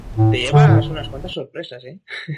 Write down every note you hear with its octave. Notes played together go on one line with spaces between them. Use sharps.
A2
D3
A2